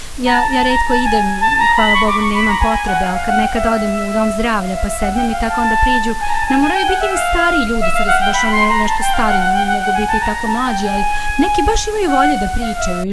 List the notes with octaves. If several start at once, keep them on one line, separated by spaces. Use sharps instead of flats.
A#5
A5
A5
A#5
A5
G#5
A5
A#5
B5
C#6
D6
C#6
B5
A#5
G#5
G#5
F#5
F5
F5
F#5
G5
E5
F5
E5
E5
F#5
G5
F5
A5
G#5
A#5
A5
G#5
G#5
G5
F#5
E5
F5
E5
F5
F#5
G5
B5
C6
A#5
A5
G5
F5
F#5
F#5
G5
F#5
F#5
G#5
A5
A#5
A#5
A5
G5
G#5
F#5
F5
E5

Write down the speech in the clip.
ja, ja redko idem, hvala Bogu, nemam potrebe, ali kad nekad odem u dom zdravlja pa sednem i tako onda priđu, ne moraju biti ni stari ljudi, sada su baš ne, nešto stari, mogu biti i tako mlađi, ali neki baš imaju volje da pričaju i